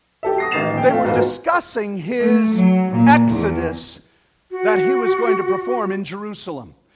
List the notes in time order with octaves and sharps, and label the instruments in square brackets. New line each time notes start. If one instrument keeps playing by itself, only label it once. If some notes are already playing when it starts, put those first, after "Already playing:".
[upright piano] G4 A4 E5
D#6 A#6 C7
A1 D#3 A6 C7 E7 F7
A#1 G5
A3 F4
E2 G#2 F4 F#4 B4 C5
[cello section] A3
F#3
A#2
E2
[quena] F#4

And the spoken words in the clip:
They were discussing his exodus that he was going to perform in Jerusalem.